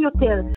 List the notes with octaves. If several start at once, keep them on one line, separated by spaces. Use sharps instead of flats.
B1